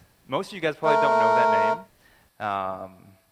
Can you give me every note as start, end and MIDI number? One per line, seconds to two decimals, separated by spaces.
0.85 1.73 57
0.85 1.73 70